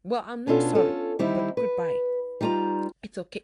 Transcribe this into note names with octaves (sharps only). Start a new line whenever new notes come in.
B2 C#4 D4 F4 A4
C#4 F4 A4
D#3 G3 C4 D#4 E4
B4
G3 D#4 F4 A5 A#5